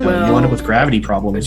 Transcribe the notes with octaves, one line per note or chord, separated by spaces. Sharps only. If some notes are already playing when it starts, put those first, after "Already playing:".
Already playing: C4
D4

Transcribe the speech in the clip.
Though you end up with gravity problems.